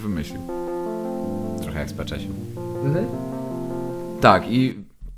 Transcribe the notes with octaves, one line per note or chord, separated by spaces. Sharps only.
F3
C4
F3
F3
A3
C4
G2
A3
D#3
G2
G2
G2
A#2
F3
F3
A#3
C3
C3
F3
F3
F3
A3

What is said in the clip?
wymyślił. Trochę jak z Paczesiem. Tak, i